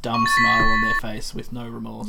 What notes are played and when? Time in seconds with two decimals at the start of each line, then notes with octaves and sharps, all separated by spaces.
0.14 C#6
0.26 A6
0.37 B6